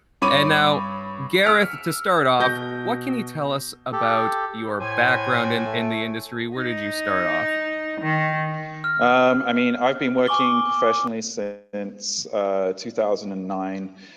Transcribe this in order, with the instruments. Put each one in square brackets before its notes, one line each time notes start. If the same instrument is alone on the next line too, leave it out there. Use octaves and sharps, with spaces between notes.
[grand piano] G2 C#5 B5 D6 D#7
E6 F6 B6 C#7 D7
B2 G6 A#6
[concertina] G4 A4
[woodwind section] A2 G#5 [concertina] C5
[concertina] A3
[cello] D#4
D#3
[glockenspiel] F6
G#5 C#6 D6 G7